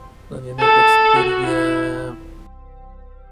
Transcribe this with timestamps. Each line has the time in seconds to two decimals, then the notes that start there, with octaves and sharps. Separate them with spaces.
0.59 A4
1.16 F#4
1.45 E4